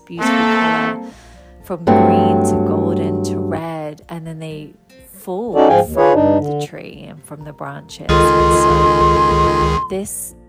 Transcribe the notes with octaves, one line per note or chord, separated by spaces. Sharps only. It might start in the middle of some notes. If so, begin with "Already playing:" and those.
A3 A#3 C4 A4
G2 F#3 A3 C4
C#4 D#4 F#4 A4 D5
G#2 F3 G#4 F5 G5 G#5
D#2
F4 G#4 B4 C#5
G2 D4 D#4
D3
C#2 D#3 F4 G#4 A4 D#5 C6